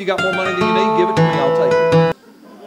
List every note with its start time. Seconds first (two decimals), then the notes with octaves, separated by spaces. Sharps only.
0.18 F5
0.33 G5
0.45 D#5
0.61 A3
1.17 E3
1.33 E4
1.71 B4
1.92 E3